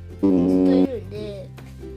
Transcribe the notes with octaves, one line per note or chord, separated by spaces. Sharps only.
G2
F#2
F2
F#2